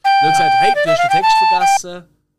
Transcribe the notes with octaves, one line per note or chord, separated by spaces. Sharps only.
G5
D5
E5
F5
G5
A5
G5